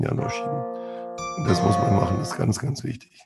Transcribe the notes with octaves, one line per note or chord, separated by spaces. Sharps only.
F3 A#3
D6
F#2 B2 F3 C#6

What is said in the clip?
Januar schieben. Und das muss man machen, das ist ganz, ganz wichtig.